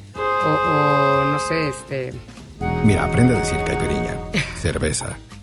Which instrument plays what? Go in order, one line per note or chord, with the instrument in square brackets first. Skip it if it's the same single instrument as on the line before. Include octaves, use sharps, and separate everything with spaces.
[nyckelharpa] G#4 C5
[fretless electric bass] E1 [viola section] F#3 D#4 [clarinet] G#4 [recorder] F#5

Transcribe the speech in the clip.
o, o no sé, este... Mira, aprende a decir caipiriña, cerveza,